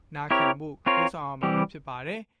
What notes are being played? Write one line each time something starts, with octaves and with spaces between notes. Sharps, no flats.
C4 E4 G4 A#4 C#5
C4 F4 A#4 C#5
E3 G3 C4 G4